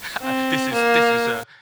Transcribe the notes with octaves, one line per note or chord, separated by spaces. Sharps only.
C4
A#3